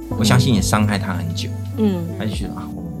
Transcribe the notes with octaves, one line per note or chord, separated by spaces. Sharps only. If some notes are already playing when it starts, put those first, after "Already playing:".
G2 B3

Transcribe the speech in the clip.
我相信也伤害他很久。嗯他就觉得啊，我